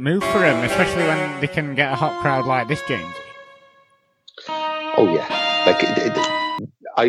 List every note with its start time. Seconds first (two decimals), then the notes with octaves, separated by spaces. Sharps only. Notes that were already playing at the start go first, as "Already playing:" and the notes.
0.21 G3 C#4 E4 F4
0.43 G2 E3
0.70 G3 C#4
0.98 F#3
1.88 F4 C6
2.69 C#5
4.49 D#4
5.30 D#4 F5
6.16 B5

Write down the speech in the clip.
move for them, especially when they can get a hot crowd like this, Jamesy. Oh yeah, like I